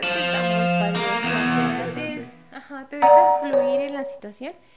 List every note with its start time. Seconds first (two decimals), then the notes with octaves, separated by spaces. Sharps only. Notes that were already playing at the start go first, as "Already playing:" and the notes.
0.03 F3
0.96 A#3
1.24 E2
3.02 D5 F#5 A#5
3.53 C#5